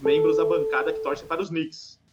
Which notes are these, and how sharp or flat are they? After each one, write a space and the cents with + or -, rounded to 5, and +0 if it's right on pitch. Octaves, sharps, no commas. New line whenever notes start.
A4 +0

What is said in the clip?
membros da bancada que torcem para os Knicks.